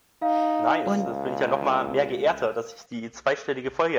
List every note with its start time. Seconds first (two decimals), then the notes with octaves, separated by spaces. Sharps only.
0.22 D#4 F5
0.85 C#2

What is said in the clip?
Nice, und, das bin ich ja noch mal mehr geehrter, dass ich die zweistellige Folge